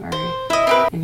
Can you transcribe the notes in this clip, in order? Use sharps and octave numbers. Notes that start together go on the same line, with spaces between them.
C5
E4 D#5 E5
C4 G4 B4